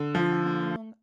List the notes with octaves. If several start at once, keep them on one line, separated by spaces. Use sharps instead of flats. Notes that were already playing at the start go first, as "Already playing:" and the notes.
Already playing: D3
F3